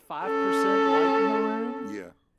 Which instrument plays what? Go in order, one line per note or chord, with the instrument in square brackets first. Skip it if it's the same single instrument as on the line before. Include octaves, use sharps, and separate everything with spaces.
[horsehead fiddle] C#4 A4